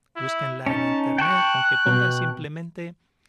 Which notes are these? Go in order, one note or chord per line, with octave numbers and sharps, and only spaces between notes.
E4
C#4 D#4 A5
G5 A5 C#6 F#6
B2